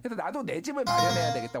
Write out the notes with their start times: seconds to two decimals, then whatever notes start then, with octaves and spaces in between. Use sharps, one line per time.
0.87 F4
0.98 A#4
1.10 A#3